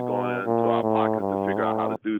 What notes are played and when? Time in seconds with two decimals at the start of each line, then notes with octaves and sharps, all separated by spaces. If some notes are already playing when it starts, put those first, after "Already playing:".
Already playing: B2
0.46 A#2
0.83 A2
1.20 G2
1.56 A2